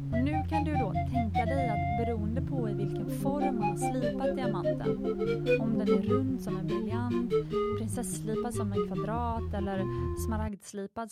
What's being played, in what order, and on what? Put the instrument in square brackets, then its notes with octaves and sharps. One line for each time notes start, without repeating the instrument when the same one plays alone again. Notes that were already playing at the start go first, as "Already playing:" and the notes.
Already playing: [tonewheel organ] C#3
[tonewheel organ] F2 [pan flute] E5
[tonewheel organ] F2 [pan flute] G5
[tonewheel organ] E3 [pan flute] G#5
[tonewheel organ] C#3 [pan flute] G5
[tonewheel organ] F2 [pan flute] F5
[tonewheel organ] F2 [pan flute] F5
[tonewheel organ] E3 [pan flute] F#5
[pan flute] E5
[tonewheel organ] C#3 [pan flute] F5
[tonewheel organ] F2
F2
E3
C#3
F4
D3
C4
G3
[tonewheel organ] F4 [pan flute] G5
[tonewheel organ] D3 [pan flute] G#5
[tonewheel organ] C4 [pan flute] G5
[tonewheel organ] G3 [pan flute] D5
[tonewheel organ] F4 [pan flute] C#5
[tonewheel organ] D3 [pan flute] D5
[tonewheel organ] C4 [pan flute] D#5
[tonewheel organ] G3 [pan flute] A4
[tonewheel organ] F4 [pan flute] A4
[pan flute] A4
[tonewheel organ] D3 [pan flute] A#4
[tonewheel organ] C4 [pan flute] B4
[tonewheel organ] G3
[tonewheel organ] A3 [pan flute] A4
[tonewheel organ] G#2 [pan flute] G#4
[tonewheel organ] F#3
[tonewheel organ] D#3 [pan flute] F#4
[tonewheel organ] A3 [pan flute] F4
[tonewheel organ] G#2 [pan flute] F#4
[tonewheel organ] F#3 [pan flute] F4
[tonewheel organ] D#3 [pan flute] A4
[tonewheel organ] A3 [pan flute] G#4
[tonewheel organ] G#2
F#3
D#3
[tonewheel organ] A3 [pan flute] G#4
[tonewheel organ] G#2 [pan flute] G4
[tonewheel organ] F#3 [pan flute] G#4
[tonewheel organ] D#3 [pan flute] G4
[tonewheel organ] E2
[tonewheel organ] E2 [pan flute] F#4
[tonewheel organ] G3 [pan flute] F4
[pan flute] F#4
[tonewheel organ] B2 [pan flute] F4
[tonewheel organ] E2
E2